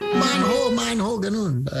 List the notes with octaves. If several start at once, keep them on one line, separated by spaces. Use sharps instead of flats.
G#4
F#3
B3
F#3
B4